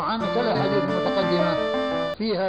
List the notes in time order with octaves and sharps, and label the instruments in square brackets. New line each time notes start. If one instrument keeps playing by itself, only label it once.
[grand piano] F3 [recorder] D5
[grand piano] A3
[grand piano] C#3 [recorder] D5 D#5
[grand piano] D4
[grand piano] A3 [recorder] D5
[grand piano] C4
F3
D#4
A3
C4
E3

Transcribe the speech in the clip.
عنه كالأحاديث المتقدمة فيها